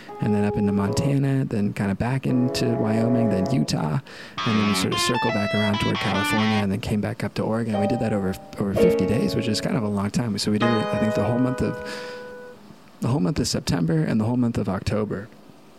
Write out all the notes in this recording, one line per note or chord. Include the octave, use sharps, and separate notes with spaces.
G#4
C#3 E3 F#3
C#3 E3
F#2
F4
A5
E5
E4
A2
D4
A2
D2 D#5 G5
A3 C#4 A#4 C#5 D#5 E5
G#3 B4 D#5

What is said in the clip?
and then up into Montana, then kind of back into Wyoming, then Utah, and then we sort of circled back around toward California, and then came back up to Oregon. We did that over over 50 days, which is kind of a long time. So we did it, I think, the whole month of the whole month of September and the whole month of October.